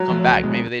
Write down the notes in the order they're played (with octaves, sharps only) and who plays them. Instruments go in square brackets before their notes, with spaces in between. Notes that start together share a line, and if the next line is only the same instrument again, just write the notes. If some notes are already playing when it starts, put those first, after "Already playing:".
Already playing: [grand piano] F#3
[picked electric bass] F3 A3
C#2
B2 G#3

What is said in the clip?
come back. Maybe they